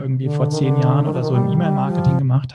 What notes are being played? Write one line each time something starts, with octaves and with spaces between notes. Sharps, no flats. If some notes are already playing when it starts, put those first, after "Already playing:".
D3
D#3
D3
D#3
F3
D#3
G3
G3
F3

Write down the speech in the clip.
irgendwie vor zehn Jahren oder so im E-Mail-Marketing gemacht